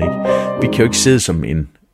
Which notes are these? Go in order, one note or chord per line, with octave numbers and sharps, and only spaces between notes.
C3 G3 D#5
C5
D5
F2 D#3 G#3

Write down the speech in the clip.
ikke. Vi kan jo ikke sidde som en,